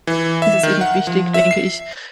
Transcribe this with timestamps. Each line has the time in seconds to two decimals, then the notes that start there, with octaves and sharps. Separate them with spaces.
0.07 E3
0.42 E5
0.63 D#3
0.81 F#5
1.07 F3
1.34 E5
1.51 C7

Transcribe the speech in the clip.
ist es eben wichtig, denke ich,